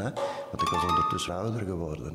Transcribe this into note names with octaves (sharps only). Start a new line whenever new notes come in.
C#6
D6
A5
A#5
D#6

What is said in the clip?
Hè? Want ik was ondertussen ouder geworden.